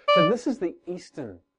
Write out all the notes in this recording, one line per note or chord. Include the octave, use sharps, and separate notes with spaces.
D5